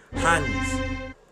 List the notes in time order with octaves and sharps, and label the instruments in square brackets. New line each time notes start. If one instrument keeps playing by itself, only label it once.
[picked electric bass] D#1 F2 C#4 [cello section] C4 C5